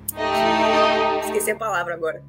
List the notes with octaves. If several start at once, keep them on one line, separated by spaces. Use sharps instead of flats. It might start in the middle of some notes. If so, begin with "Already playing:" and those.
A3 D#4 G4 D#5
D#5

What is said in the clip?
de... Esqueci a palavra agora.